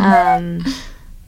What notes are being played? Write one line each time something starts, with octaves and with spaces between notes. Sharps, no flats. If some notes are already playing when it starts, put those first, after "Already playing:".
F5
F#5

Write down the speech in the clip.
Um,